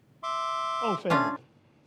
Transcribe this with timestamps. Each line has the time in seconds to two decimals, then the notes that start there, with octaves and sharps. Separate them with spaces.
0.23 E5 C6 D6
1.10 A3 C#4 D4 F4 G#5